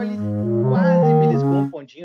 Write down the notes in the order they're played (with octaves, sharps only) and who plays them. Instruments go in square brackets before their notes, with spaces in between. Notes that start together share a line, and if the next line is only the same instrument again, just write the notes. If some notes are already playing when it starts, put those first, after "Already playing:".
Already playing: [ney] G#3
[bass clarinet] G#2
A#2
C3
F#3
F3
[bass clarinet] D#3 [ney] A#3
[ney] A#3
[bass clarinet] C#3
[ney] C#4